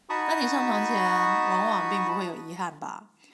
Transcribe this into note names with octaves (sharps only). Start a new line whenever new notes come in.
D#4 F#4 A5 B5 C#6 D#6